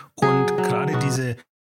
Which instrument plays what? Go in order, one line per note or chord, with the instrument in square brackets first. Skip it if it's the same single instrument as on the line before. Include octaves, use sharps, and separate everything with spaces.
[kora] F#3 G#4
F#3
B2 F#4